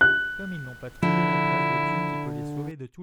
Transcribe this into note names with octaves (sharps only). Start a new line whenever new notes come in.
F#6
D3 F3 E4